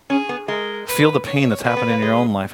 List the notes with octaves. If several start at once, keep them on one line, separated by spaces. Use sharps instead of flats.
C#4 G#4
B3
G#3 A#4
B4
C#5
A#3 B4
B3
A#3
G#3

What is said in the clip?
Feel the pain that's happening in your own life.